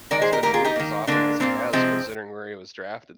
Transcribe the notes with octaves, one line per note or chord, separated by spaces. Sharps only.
D#3 G#3 A#4 D5
G#4 C5
G4 A#4
D#3 A#3 G4 A#4
F4 G#4
D#4 G4
D#3 A#3
D3 G#3 A#3 D4
A#2 F3 A#3 C4
C3 F3 G#3 C4